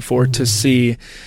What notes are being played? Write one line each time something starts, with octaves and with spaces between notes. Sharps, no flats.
C3
A#2
G#2